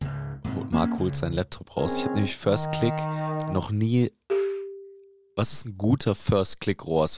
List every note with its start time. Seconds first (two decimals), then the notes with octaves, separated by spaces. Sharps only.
0.01 C#2 G#2
0.44 G#2 C3
0.73 A#3 C#4
0.98 C#2
1.77 A#1 D#3 C4 C#4 G#4 A#4
2.45 D#3
4.30 G4 A4